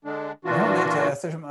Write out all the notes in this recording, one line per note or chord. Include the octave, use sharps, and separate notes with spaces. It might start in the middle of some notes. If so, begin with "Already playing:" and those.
D3 G#3 D4
A#2 E3 D4 F4 F#4